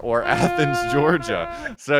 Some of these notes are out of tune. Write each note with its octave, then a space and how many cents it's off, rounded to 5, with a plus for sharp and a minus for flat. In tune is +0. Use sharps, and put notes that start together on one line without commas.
F4 +10
F4 -35